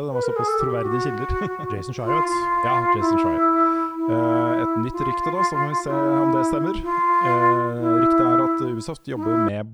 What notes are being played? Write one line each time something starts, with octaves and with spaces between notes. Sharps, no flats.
B4
A#4
G#4
A4
G4
F#4
F4
F4
E4
E4
F4
F#4
E4
F4
E4
D#4
E4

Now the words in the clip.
det. Det var såpass troverdige kilder. Jason Shire, vet du. ja, Jason. Uh, et nytt rykte, da, så får vi se om det stemmer. Ryktet er at Ubisoft jobber med